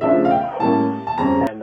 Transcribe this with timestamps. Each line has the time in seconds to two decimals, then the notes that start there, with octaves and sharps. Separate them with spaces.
0.01 C#3 F3 A3 D4 F4 E5
0.25 F5
0.31 G5
0.59 A2 G3 A#3 C#4 A5
1.07 A5
1.18 F2 C#3 G3 C#4 A#5